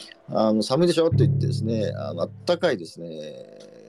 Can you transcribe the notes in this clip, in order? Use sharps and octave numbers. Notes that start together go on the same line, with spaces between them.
G#2 C#3 F#3